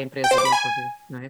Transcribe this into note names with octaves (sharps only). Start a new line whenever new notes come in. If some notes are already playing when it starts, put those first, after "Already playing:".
G5
C5
D6
B5
G#5